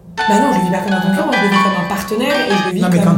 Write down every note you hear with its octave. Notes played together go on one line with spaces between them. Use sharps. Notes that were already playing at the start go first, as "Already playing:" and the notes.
A4 F#5 A5
F#5 G#5
B4 D5 G5 G#5
D5 B5 C#6
D#4 G4
D5 D#5 G#5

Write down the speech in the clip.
Bah non, je le vis pas comme un concurrent, je le vis comme un partenaire et je le vis Non, mais comme...